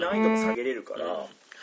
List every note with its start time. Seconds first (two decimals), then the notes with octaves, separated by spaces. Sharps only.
0.13 A3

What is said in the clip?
難易度も下げれるから、